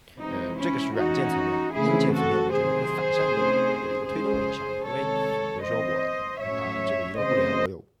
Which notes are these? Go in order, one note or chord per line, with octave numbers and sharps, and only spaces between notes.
C3 E3 G#3 C4 D#4
C#4 E4
E3 A3 C#4 D#4 F#4
C#3 E3 A3 C4 E4 G#4
F#4 A4
C3 D#3 F#3 C4 G#4 C5
C3 D#3 A3 C#4
C#3 G#3 C#4 G#4 C5
C3 D#3 G#3 A4 C#5
E3 C4 C5 D#5
A2 F#3 A3 C#4 C#5 E5
C#3 E3 A3 C4 C5 D#5